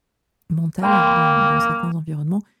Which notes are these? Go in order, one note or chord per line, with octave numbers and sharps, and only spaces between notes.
A#3 G5 B5 C6